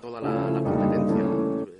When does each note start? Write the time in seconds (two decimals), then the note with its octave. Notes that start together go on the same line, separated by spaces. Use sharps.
0.22 C#3 F3 A3 C#4 E4
0.65 G2 D3 G3 A#3 D#4
1.09 E3 A3 C#4